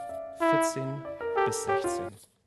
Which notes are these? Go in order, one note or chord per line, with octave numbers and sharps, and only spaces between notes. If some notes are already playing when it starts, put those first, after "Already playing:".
Already playing: D5 F5
E5
E4
D5
A#4
G4 A4
G4 C#5
F4